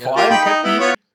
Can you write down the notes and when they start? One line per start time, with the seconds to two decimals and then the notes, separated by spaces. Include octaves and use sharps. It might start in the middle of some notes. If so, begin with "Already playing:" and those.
0.16 A#3 F4 G4
0.30 D#4 G5 B5
0.45 D#4
0.63 B3 E4
0.80 B3 F4 C#5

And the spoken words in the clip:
vor allem Cappy